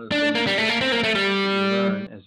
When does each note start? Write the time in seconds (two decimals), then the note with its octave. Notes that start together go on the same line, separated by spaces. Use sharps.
0.12 D4
0.35 A#3
0.47 G3
0.58 A3
0.69 A#3
0.81 C4
0.92 A#3
1.03 A3
1.15 G3